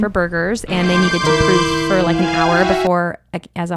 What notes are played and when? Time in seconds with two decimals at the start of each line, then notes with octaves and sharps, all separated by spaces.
0.68 D#3 A3 C6 D6 G6
1.24 D#3 E4 A#4
2.07 E3 F5 G#5
2.46 F#4 E5 G5